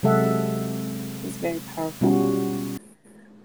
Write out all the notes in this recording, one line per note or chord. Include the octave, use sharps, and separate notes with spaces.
C3 F#3 G#3 A4 E5 F#5
B2 G3 C#4 F4 F#4